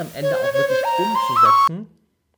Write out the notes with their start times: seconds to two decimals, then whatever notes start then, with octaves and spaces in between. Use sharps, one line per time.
0.22 C#5
0.32 C5
0.43 C#5
0.54 C#5
0.68 C5
0.84 A#5
1.15 C6
1.36 E6
1.46 C#6